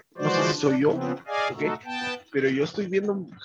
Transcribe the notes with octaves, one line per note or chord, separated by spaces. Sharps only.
E3 F3 G#3 F#4 C5 D5
D4
C#3 F3 B3 C4
G#4 D5 D#5 F5 G#5
A3 D#4 F#4 A4
B3 G5 A5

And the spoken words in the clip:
no sé si soy yo, ¿ok? Pero yo estoy viendo